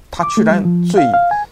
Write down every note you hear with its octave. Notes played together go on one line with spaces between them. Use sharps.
D6
A3
G3
F3
F5
F5
G#5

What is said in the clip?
他居然最